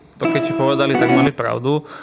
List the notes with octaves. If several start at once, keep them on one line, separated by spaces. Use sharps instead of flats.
E4
B2 B3 E4 F#4
C#4 F#4